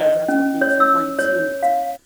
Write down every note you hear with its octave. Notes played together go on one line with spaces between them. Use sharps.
D#5
C#4
C#5
E6
C#5
F5